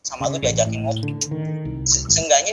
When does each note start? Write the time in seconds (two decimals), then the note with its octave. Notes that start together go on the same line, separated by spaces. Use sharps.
0.20 C#3
0.42 A1
0.66 A2
1.03 D3
1.31 D#3
1.65 C2
2.09 G#1